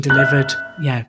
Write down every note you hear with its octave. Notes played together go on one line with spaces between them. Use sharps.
E5 F6 F#6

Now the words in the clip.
delivered? Yeah,